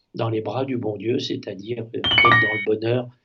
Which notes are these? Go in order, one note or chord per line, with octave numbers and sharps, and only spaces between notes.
G7
F#7
C#7
D6
A#6